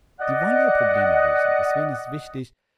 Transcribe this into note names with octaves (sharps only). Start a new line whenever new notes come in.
D5 D#5 F#5